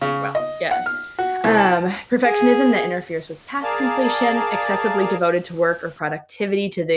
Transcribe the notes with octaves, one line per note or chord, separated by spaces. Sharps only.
C#3
D#5
F#5
F6
F#4
C2
A5
G#4
G#4 A#4 D5 F5 A5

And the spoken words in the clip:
think about yes. um, perfectionism that interferes with task completion, excessively devoted to work or productivity to the